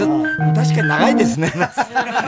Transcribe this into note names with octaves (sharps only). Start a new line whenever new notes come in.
D#4 D#5
G6
D#3 F#5
G6 G#6
A#3 D4 C5 F#5
A#3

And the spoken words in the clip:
でも確かに長いですね。